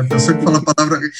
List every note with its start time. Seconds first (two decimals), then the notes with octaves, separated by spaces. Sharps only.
0.10 D3 A3 C4 A#4